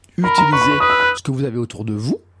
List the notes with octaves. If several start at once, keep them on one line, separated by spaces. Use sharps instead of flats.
A#4 B5
A#5
B4 C#6
B5
C#6
B4 D#6
E6
F#6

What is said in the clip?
utiliser ce que vous avez autour de vous,